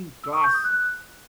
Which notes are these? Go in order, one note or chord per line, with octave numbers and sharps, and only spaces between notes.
E6
C#6
G6
D#6
F#6